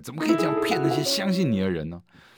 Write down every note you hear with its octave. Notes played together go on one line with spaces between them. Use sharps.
D#4
E4
G#4
A4
G#4
F#4
E4
F#4
E4
C#4